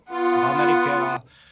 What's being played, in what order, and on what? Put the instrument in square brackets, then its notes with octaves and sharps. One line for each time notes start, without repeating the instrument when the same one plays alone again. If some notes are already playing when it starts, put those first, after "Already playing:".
[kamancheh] B3 F#5 [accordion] F4